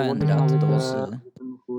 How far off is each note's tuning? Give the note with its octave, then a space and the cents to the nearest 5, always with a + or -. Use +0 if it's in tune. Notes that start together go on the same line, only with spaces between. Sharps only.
D#3 -45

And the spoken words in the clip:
Inderdaad, als ik, dat was, uh...